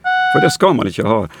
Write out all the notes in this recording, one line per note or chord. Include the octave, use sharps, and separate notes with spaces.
F#5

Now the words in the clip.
For det skal man ikke ha.